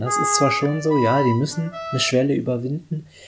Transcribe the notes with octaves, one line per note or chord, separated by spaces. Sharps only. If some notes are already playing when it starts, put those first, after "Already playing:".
G#4
D5
B5
D4
E5